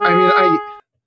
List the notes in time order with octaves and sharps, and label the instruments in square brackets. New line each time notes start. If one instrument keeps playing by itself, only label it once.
[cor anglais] G#4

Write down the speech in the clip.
I mean, I